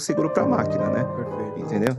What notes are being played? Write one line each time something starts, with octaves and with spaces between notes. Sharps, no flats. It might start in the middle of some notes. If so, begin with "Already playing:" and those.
D5
C5
D5
G2 D#3 C5
D#5
D#5
C5
D5
C5
G#4
B4
D#3 G#4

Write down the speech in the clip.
seguro para a máquina, né? Perfeito. Entendeu?